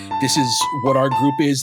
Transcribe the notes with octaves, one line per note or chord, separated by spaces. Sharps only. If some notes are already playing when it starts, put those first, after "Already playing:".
Already playing: G2
A5
A5
B5
C6
A5